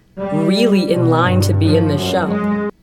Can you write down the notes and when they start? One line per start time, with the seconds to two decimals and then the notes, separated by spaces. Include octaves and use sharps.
0.19 G3
0.93 B2
1.23 G2
1.64 F3
1.95 F#2
2.26 G#3